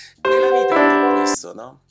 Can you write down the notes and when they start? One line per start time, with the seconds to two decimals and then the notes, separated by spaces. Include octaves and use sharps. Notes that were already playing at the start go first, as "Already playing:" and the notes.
0.25 G4 C5
0.50 B4 F#5 C6
0.72 E4
0.76 D4 G4
1.02 B4 F#5 C6